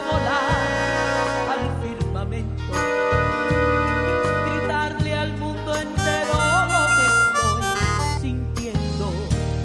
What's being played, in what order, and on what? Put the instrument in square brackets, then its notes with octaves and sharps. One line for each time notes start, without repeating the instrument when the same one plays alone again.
[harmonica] B3 C#4 D#4
[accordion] D4 B4 D#5
[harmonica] G4
B3
F5
F5
F5
D5
G4
G#3
D4